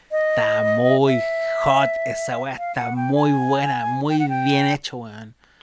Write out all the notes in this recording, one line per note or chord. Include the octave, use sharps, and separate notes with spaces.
D#5
E5
F5
F#5
G5
G#5
G5
F#5
G5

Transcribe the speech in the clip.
está muy hot, esa weá está muy buena, muy bien hecho, weón.